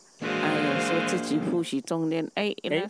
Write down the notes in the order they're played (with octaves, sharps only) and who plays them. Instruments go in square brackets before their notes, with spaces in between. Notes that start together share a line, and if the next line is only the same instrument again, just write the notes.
[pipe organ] E3 G#3 [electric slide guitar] A#3 D4 [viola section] F#4 C5 [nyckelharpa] G#4 F5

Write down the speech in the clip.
哎，有时候自己复习重点，哎，哎。